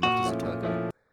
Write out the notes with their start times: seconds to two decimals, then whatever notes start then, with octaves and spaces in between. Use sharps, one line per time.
0.03 A#2 F#4
0.24 F3 A3 C#4 E4
0.42 A#2
0.63 F3 A3 C#4 E4